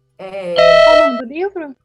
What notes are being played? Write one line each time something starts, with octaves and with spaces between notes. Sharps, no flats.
D#5 E5